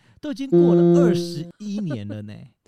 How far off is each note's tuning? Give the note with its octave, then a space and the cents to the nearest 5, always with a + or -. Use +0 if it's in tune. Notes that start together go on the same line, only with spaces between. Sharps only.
F3 -25